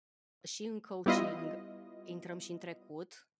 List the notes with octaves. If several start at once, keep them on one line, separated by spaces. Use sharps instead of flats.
G3 B3 E4 F4 D#5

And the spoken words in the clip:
Și în coaching intrăm și în trecut,